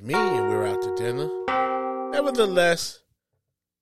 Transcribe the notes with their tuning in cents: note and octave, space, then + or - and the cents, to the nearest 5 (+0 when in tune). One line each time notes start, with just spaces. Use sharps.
F#4 +0 A#4 +0
C4 -5 G4 -20 A#4 +0